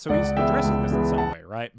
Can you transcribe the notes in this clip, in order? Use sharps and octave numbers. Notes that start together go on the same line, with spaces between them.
C#2 D5 F#5
C#3 E3 B3 E5 G5
C#2
C#3 E3 B3
F#5 A5